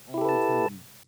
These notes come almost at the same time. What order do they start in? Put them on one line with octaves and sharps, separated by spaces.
E4 G4 A4 B4 A5